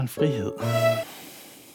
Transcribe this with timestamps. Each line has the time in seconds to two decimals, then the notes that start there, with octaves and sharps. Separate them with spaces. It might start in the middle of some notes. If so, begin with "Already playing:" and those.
0.17 C#4 A4 C#5
0.61 A#2 E5